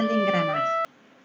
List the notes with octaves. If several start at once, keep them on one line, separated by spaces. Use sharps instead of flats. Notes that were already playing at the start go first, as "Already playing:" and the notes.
Already playing: D5
E5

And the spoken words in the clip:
el engranaje